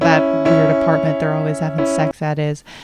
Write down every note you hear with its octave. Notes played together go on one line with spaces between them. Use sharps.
C#4 E4
C#4 E4
C#4 E4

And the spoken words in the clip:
that weird apartment they're always having sex at is.